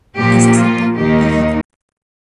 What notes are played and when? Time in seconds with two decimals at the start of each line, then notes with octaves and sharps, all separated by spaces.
0.17 A#2 F3 A#3 G4
0.57 F4
0.97 D#2 D#3 A#3 D#4 G4